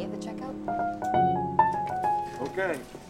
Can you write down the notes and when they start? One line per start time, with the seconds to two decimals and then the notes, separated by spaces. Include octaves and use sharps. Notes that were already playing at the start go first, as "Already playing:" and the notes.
Already playing: G#2 F3
0.68 F5
0.79 F5
1.02 F#5
1.13 F2 C#3 F#3 C#4 F#5
1.36 G#5
1.59 A5
1.74 G#5
1.90 F#5
2.04 G#5